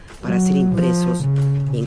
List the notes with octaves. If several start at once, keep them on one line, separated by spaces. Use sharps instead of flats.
F#3
F3
C#3